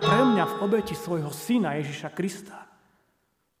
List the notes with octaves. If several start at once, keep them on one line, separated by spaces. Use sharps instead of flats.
G#4 A#4 E5 A5 C#6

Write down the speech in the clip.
pre mňa v obeti svojho syna Ježiša Krista,